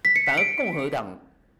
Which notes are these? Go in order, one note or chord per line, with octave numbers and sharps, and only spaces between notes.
B6
C#7
B6
D7